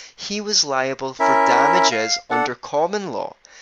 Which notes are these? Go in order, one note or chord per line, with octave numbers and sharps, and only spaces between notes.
C#4 E4 A#4 E5
F5
D4 A4 F#5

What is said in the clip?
he was liable for damages under common law.